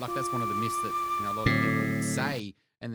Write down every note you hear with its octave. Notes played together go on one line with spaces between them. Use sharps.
F4 D6
A2 D3 F#3 C4